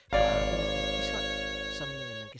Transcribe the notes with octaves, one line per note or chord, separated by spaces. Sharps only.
G#1 C#5 D5 F5